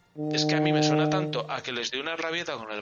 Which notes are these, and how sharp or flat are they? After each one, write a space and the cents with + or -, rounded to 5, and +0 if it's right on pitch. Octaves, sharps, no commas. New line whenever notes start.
D#3 -40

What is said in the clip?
es que a mí me suena tanto a que les di una rabieta con el